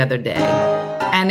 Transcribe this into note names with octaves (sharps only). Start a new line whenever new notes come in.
G#1 D#3 D#4 G#4
D#5
C3 G3 G4 A5 F6